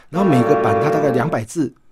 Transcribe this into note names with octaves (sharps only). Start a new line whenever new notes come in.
F#2 A2 G3 A3 A#3 F4